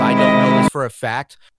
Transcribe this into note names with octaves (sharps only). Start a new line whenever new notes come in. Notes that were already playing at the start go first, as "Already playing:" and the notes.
Already playing: C3 D#3 G#3 C4 E4
D#5